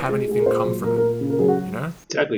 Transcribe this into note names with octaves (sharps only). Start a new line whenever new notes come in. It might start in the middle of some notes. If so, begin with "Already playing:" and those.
G#3
G#3 G#4
A#4
A#2 C5
F#3
A#2 A#4
A#4
A#2
C#3
A#4
F#3 G#4
F#4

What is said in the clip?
have anything come from it. You know? Exactly.